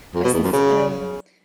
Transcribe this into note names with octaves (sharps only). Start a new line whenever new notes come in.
F2
B2
E2
F#2
C#3